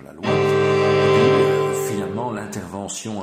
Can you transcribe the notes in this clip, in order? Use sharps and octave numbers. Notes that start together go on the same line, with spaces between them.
G#2 D3 G4